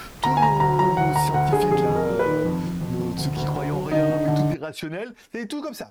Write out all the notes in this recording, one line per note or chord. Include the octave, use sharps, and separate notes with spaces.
D2 A#5
G#5
D2 A#5
D2 A#5
F#3 A#5
D2 F#5
D2 A#5
D2 F#5
D3 G#4
F2 G#4
F2
A#4
F#3
B4
D#3
F2
F2
F2
F2
D2
D2
D2
F#3
D3 D#4
D3
D3